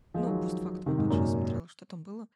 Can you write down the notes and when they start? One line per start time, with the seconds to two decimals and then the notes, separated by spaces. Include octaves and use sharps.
0.14 F3 G#3
0.26 D#3 F#3
0.86 C3 D#3
0.98 G#2
1.10 F#2 A#2